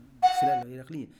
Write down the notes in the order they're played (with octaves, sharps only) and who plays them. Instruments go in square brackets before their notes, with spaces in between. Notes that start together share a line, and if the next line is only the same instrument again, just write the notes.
[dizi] F#5